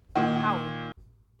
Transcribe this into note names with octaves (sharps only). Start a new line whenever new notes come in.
A#2 D#3